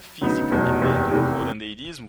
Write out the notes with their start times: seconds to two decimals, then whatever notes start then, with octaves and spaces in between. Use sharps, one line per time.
0.21 D2 C#3 F#3 B3 D#4
0.51 F1 E2 B2 F#3
0.81 F#1 E2 C3
1.11 E2 C3 E3 A3